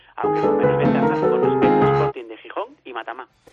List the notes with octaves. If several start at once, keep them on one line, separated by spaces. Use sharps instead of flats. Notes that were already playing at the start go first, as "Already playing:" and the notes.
D#3 G#4
G#3 B3 D4 A4
C#2 B4
C#3 F3 A3 C4
D#3 A#4
F#3 B3 A4
C3 G#4
D#3 G#3 C4 F4 G#4
C#2 G#4